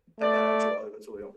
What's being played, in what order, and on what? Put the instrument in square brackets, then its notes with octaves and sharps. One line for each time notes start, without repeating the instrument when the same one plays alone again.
[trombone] A3 [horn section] D5